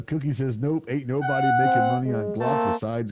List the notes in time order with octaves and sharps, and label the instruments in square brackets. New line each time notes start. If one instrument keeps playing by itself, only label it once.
[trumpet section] F#5
[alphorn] C4
G#3
[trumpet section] A3 C4 A5 [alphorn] A#3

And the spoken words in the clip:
Cookie says, "Nope, ain't nobody making money on Glocks besides